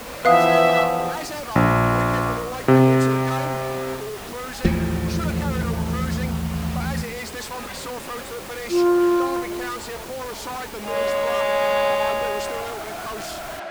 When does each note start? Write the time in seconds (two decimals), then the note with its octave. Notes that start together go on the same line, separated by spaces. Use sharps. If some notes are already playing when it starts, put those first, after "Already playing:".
0.25 E3 F3 B3 B4 E5 F5 D#6
1.55 A#1
2.68 C3
4.65 A1 D#2 A2 F3
8.70 F4
10.86 G#3 C#5